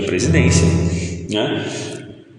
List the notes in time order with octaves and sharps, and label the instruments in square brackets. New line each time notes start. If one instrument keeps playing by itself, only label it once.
[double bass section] F2 G#2 C3 E3 F3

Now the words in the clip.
a presidência né,